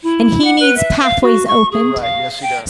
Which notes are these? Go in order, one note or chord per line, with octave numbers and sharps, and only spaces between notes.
E4
F#5
B4
E5
F5
F#4
C#6
G#4
F5
G5